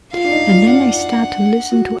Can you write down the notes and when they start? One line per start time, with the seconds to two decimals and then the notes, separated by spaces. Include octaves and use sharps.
0.13 F4 F5
0.24 D4
0.31 D#4
0.49 F4
0.66 D4 F#5
1.72 F#4